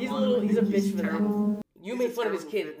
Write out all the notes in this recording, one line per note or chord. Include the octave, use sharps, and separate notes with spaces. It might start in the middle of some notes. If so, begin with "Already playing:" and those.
Already playing: G#3
A3
G#3
G3
G#3
G#3
A3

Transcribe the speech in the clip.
He's a little- he's a bitch for that. You He's made fun of his kid, fit.